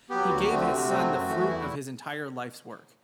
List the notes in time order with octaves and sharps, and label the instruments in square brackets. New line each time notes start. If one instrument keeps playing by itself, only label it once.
[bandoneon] F#3 B3 G4
D2 F#4
D3 A3 C4
C3
F#3 A3 C4
F#2
E3 A3
F#4
E2 E4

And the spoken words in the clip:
he gave his son the fruit of his entire life's work.